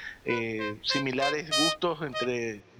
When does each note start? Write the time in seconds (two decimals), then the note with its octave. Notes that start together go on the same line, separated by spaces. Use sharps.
0.29 B4
0.60 C5
0.91 C5
1.21 C5
1.52 D#5
2.14 D#5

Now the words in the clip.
eh, similares gustos entre